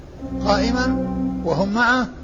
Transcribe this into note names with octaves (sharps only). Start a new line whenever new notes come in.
B1 C4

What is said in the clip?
قائما وهم معه